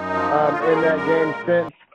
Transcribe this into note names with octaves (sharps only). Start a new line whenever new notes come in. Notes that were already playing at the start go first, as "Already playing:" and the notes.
Already playing: F#2 D#4
F3
A#2
D#4
F4
A#2
F#4
G#4
F#2 A#4
G#3 A#4
A#2
A#2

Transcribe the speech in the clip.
um, in that game since